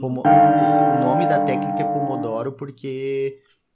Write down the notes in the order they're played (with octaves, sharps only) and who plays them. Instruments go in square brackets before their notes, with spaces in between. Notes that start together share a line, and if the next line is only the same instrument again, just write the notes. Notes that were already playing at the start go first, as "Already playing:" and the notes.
[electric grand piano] D3 D#3 [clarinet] G3 [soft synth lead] D4 [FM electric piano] F5 G5